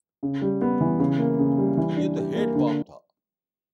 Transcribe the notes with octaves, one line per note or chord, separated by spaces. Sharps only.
C#3
G3
B3
E3
C#3
A#3
C#3
G3
E3
D4
G4
A#3
D3